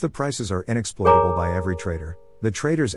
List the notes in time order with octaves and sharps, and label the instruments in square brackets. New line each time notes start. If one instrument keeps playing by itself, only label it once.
[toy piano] G#4 A#4 C#5 G#5 A#5 D6